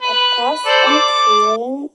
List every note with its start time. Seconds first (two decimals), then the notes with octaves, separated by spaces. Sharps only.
0.02 B4
0.66 A4 C5 D5
0.86 D6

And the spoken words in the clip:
Podcast empfehlen.